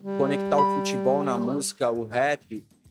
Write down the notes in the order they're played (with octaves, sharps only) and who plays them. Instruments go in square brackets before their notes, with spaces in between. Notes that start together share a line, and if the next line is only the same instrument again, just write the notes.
[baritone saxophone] G3
[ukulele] B5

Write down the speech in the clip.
conectar o futebol na música, o rap,